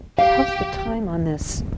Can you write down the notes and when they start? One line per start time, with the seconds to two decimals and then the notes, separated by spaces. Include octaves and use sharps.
0.19 G4 F5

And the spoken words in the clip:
how's the time on this?